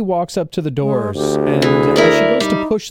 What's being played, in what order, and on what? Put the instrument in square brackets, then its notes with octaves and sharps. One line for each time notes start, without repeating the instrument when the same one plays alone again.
[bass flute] G#3
[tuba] D2 [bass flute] G4
[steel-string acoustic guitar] E3 [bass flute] G#4
[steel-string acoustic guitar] E4 A#4 D5
[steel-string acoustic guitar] G3 [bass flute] D#4